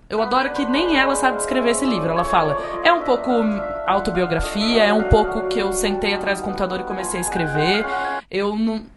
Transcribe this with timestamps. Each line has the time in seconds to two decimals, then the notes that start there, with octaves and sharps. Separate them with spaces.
0.18 B3 B4
0.36 B4
0.46 D4
0.56 C5
0.74 G#3 B4
0.94 B4
1.03 G#3
1.12 C5
1.31 E4 F5
1.50 E5
1.60 C#4
1.69 E5
1.87 F3 D5
2.16 A3 C#5
2.44 A#3 D5
2.63 D#5
2.73 F4
2.82 D#5
3.01 D4 E5
3.29 D4 F5
3.58 D4 E5
3.86 F4 F#5
4.14 D4 F5
4.43 A3 D#5
4.61 E5
4.71 F#3 D#5
4.90 F#5
4.99 D4 F5
5.28 F#3
5.56 F#3
5.85 G3 A5
6.13 D#4
6.42 B3
6.70 B3
6.90 G#5
6.98 F4 A5
7.17 G#5
7.26 G#3
7.31 F#5 G5
7.55 G#3 F#5
7.74 F5
7.83 C#4
7.92 F#5
8.05 G#5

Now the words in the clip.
Eu adoro que nem ela sabe descrever esse livro. Ela fala: é um pouco autobiografia, é um pouco que eu sentei atrás do computador e comecei a escrever. Eu não.